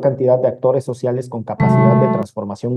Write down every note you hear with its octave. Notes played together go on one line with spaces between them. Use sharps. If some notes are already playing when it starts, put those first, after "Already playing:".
C3 D#3 F#3 G#3 A3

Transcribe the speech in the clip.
cantidad de actores sociales con capacidad de transformación